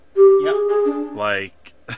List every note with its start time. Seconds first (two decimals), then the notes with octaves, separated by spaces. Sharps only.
0.16 G4
0.51 G#4
0.68 G#4
0.85 D4